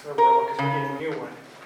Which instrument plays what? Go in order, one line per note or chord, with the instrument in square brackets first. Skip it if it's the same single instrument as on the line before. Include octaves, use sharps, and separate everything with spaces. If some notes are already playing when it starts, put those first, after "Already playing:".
[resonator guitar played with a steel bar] A#4
C#3